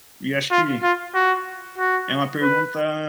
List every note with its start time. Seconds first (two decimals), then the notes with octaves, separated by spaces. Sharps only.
0.52 F4
0.83 F4
1.15 F#4
1.78 F#4
2.42 B4